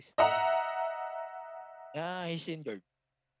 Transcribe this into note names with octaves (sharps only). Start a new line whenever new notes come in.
D#5 E5 F#5 A#5